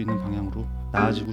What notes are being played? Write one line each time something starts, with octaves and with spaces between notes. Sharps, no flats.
F#3
G#3 A#3 B3 D4 G4 G#4